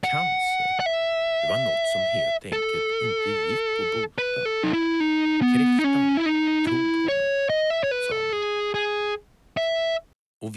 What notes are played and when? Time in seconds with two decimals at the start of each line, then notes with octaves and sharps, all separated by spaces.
0.04 F#5
0.80 F#5
0.86 E5
2.53 A4
4.18 B4
4.45 A4
4.63 D#4
4.73 E4
5.00 D#4
5.42 B3
5.79 D#4
5.84 C#4
6.17 E4
6.26 D#4
6.67 E4
7.08 C#5
7.50 D#5
7.70 E5
7.84 C#5
7.91 B4
8.11 A4
8.33 G#4
8.74 G#4
9.57 E5